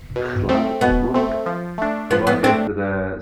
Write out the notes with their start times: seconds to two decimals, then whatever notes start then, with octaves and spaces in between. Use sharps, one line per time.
0.16 B2
0.49 A3 C4
0.81 B2 B3
1.14 A3 C4
1.46 F3
1.78 A3 D4
2.11 F3 B3
2.27 B3
2.43 A3 C4 D4